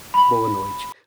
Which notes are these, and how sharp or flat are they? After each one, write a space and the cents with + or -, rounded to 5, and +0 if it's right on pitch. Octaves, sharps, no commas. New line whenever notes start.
B5 +5